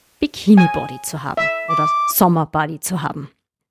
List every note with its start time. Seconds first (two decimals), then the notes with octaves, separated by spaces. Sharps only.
0.58 G#5
1.37 E5
1.70 D6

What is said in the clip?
Bikini-Body zu haben oder Sommer-Body zu haben.